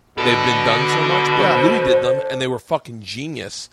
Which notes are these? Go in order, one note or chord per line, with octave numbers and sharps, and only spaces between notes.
B2 A4 D5
C5